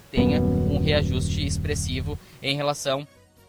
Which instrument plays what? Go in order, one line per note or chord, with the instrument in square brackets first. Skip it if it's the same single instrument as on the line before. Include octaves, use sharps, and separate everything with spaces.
[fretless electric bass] D#1 F#2 B3